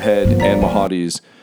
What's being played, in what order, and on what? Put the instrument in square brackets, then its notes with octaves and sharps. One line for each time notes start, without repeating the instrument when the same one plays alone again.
[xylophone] C5
[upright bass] G2 C#3 [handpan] F3 A#3 B3
[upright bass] D3 [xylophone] D5 A#5 B6
[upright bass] G#3 [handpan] A#4 [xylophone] G#5